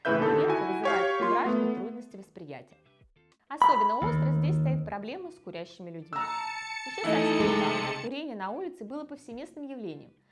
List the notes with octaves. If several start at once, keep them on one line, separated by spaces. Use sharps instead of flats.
A2 C#3 E3 B4 E5 G6
D#2 D3 A4 G6
E4 F#4 G#5
G4 C#5 F5
A#3 F4 C6
A3 B3
B5
D#2
A5 A#5 E6 C#7
E3 A3 D#4 E4 D#5
C3 G#3